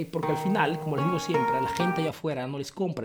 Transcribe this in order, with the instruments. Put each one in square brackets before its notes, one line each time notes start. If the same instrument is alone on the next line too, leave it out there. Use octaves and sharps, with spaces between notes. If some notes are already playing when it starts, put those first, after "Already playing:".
[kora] D#3
C#4
A#4
G4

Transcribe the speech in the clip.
Porque al final, como les digo siempre, a la gente allá afuera no les compra